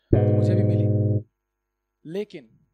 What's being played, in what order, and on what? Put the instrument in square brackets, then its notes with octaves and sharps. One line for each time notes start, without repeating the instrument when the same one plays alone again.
[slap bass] G#2 B2